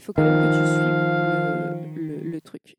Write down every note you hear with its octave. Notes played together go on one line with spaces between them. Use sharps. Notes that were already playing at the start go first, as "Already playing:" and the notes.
D#3 F3 F5